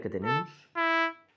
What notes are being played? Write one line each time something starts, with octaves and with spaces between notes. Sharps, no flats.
A4
E4